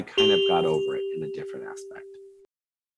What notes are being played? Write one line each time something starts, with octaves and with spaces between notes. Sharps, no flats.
G4 F7 G7